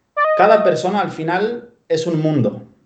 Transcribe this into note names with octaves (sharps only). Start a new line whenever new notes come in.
D5
D#5